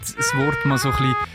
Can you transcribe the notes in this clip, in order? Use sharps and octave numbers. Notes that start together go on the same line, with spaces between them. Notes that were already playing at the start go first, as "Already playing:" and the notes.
A#4
B4
A#4
F#4
G#4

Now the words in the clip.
das Wort mal so ein bisschen.